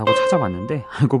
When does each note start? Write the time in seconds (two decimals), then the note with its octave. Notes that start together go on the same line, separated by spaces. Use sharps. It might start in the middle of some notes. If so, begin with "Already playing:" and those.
0.07 C5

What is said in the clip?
하고 찾아봤는데 알고